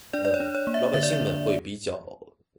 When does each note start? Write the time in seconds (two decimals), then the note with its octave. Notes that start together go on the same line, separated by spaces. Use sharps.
0.13 D4 D5
0.25 D5
0.34 C#5
0.40 D4
0.55 C#5
0.67 A#3
0.74 E5
0.94 D3 E5
1.03 D5
1.13 E5
1.21 D3